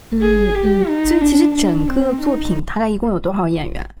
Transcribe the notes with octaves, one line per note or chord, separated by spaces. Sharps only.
G#4
G4
D#4
D4
D4
C4
D#4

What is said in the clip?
嗯嗯，所以其实整个作品大概一共有多少演员？